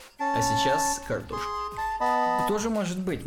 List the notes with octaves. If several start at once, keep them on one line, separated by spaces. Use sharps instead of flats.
C#4 A5
G#4 C6
A5
B3 D#5 A5 B5